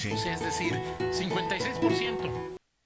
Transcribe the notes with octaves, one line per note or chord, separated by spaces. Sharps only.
E3 A4
E2
E2 A4
E3
E4
E3 F#4
E2
E2 F#4
E3
E3 A4
E2
E2 B4
E3
E4
E3 F#4
E2
E2
E3